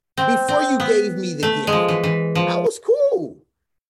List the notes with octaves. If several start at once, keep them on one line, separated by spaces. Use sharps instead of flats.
C4
C4
B3
A3
G#3
F3
E3
E3
F3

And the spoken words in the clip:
before you gave me the gift. I was cool